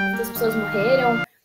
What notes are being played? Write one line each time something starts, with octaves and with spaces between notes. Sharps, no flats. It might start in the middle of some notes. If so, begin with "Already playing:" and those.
Already playing: G5
G3 A#3
D#3 G3 F5
G3
D3 F3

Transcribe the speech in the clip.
Muitas pessoas morreram,